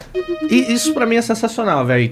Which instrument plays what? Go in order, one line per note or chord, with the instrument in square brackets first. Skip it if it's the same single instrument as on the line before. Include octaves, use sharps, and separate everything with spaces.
[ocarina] F#4 [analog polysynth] D#5
[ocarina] F4
D#4
F4
D#4